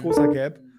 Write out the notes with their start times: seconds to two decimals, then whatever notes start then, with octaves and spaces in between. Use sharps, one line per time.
0.10 A4
0.14 A#4
0.17 D4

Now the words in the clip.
großer Gap.